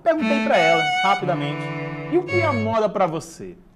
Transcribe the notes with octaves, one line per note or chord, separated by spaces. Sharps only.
A3
F#5
D3 E3
G#2 C#5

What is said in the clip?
Perguntei para ela rapidamente: E o que é a moda para você?